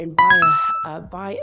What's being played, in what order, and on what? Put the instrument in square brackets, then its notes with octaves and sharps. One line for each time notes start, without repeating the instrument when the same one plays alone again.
[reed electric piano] B5
G#6
E6